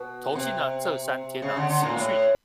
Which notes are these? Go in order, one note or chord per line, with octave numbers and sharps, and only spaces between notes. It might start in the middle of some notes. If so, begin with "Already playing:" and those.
Already playing: B2
B2
C3
C#3
D3
D3
A#2
A2